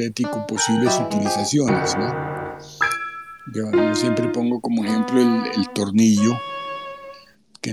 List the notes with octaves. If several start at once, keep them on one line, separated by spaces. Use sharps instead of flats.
D4
A4 A#4 G5 G#5 F#6
F#3 E4 G4 D5 D#5
E3 G#3 E4
E3 G#3
F3 G#3 G4 G#4
F#1 C2 F2 D3 F#4 C#7
E6 G#6 D7
D#4 F4
B3
C#5